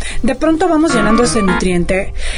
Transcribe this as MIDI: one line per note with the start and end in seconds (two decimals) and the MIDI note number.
0.89 1.07 52
0.89 1.07 53
0.89 1.07 61
0.89 1.07 65
1.09 1.21 61
1.09 1.21 62
1.22 1.34 40
1.22 1.34 51
1.35 1.46 74
1.48 1.59 57
1.48 1.59 59
1.48 1.59 65
1.48 1.59 80
1.48 1.59 82
1.48 1.59 84